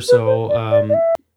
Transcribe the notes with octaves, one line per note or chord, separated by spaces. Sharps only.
B4
C5
D5
D5
D5
E5